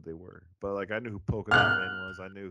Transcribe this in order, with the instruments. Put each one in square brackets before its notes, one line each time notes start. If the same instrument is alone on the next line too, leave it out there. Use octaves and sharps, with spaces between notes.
[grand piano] F6 F#6